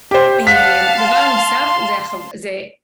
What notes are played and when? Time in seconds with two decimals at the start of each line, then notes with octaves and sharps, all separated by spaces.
0.11 G4 C5
0.47 F5 F#5 A5 B6
0.98 C6